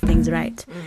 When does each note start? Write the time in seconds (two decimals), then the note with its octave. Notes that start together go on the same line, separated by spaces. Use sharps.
0.03 G#3
0.08 B3
0.13 A#3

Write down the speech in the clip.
things right.